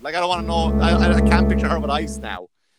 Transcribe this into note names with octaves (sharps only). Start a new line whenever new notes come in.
C#2 A3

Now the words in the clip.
Like I don't want to know. I, I can't picture her with eyes now.